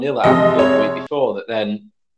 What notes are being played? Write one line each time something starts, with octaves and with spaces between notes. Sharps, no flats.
C3 F3 G#3 D#5
C#5